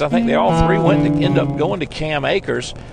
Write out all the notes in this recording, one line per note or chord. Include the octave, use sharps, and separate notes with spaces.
A#3
E3
D3
C#3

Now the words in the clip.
I think they all three went to end up going to Cam Akers